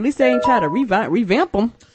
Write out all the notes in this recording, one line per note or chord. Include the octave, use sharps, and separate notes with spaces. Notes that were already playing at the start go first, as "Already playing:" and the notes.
D#5
B4
B5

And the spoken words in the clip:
At least they ain't try to revamp, revamp them.